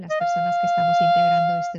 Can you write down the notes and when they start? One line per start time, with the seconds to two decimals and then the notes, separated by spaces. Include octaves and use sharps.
0.10 D#5
0.20 F5